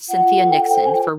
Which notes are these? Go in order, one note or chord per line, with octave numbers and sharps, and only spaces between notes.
F4 F#5
A4
G5
C5 F#5
G5
G#5
F4 G5